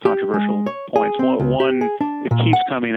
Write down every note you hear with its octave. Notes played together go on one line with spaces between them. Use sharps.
G4
G#3
C#5
G#4
C4
C#2
G4
G#4
D4
A#2
F#5